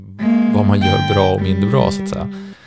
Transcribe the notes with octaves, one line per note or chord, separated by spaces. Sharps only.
G#3 A#3
D3 G5
G3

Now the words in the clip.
vad man gör bra och mindre bra så att säga.